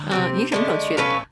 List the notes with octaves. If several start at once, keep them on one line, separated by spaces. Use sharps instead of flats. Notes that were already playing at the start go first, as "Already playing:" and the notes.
C3 A#3 C4
D3 G#3 A3
C#4 A4 B4 F5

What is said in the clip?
嗯， 您什么时候去的呀？